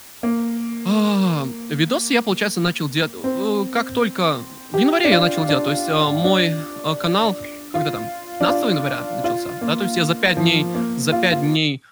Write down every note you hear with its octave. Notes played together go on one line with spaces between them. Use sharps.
A#3
C4
G4
D4
F4
D4
D4
F4
D4
F4
F4
A#3
F3
A#3
F4
F4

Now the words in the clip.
А, видосы я, получается, начал делать... Э, как только... В январе я начал делать. То есть э, мой э, канал когда там, 15 января начался, да, то есть я за 5 дней, за 5 дней